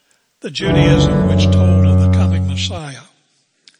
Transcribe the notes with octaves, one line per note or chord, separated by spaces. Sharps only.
F#1 C#2 D3 E3
F#2